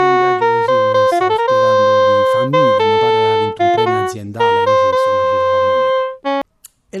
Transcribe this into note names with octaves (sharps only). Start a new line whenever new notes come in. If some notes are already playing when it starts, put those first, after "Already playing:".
Already playing: F#4
A#4
C5
C5
F4
F#4
A4
A#4
C5
C5
A4
F4
A4
F#4
A#4
C5
C5
C#4